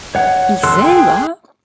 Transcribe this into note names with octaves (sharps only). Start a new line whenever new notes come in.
C#5 F#5
A4 C6 E6 F#6
G#4 G5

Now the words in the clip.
Ich selber